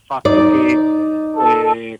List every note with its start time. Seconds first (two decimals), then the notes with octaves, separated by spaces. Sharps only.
0.25 D#4 D5
1.36 A4